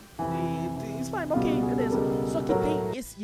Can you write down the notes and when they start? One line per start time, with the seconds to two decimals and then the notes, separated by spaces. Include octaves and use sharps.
0.19 F2 C3 E3
0.76 F2 C3 E3
1.34 C#2 B2 G3 F4
1.48 F#4
1.63 G#4
1.78 A4
1.91 C#2 B2 G3 A#4
2.49 A2 F#3 A3 A#4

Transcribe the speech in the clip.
E slime, ok, beleza. Só que tem esse.